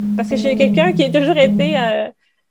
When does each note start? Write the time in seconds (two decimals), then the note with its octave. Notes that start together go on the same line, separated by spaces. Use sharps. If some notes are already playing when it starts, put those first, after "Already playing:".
Already playing: G#3
0.31 A3
0.45 A3
0.60 G#3
0.73 F3
0.88 E3
1.43 G#3
1.58 F3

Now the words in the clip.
parce que je suis quelqu'un qui a toujours été, euh,